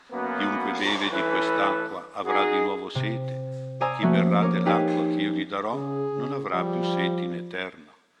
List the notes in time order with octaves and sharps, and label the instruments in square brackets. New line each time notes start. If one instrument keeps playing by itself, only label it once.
[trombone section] F#2 A#3 B3
E3 A3 C#4 E4 A4 B4
D#4 F#4 G#4
[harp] C3
C5 D5 G#5 A#5 D#6 E6
F3 A3 A#3 C#4 F#4
G#4 A#4 C#5 D6
D#4 G4 B4 F5 G5 G#5
[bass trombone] C#3 [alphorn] G#4
[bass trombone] C#3
[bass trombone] F3 [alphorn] G3